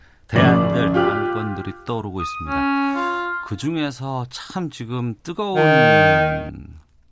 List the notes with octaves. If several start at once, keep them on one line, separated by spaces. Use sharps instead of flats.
G#1 F2 C#3 D5 F#7
F4 G4 D6 F6 F#6
D#6
C#4
F4
D#3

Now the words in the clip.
대안들, 안건들이 떠오르고 있습니다. 그 중에서 참 지금 뜨거운